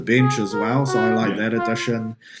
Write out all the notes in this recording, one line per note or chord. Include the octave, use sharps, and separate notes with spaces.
G#4
A#4
F#4
F4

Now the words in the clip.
bench as well. So I like Yeah. that addition